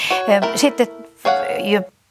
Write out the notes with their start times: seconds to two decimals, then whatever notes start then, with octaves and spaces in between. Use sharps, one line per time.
0.10 F#4 C#5
0.42 A3 E4 A#4
1.25 G#4 C#5 F5 F#5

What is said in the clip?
E, sitten